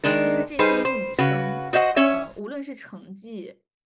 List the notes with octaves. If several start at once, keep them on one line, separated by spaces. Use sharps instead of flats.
D#3 G#3 D4 A#4
G3 D#4 G#4 B4 C5
C5
C#3 F#4 B4
F#4 C5 D#5 E5 F#5
C#4 C#5 E5